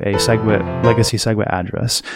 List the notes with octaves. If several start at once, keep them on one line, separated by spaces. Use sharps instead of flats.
E2 A4 B4
B2
F2
C3
A#4 C5